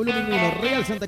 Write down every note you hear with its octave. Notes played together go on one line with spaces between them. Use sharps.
B3
B3
A3
C4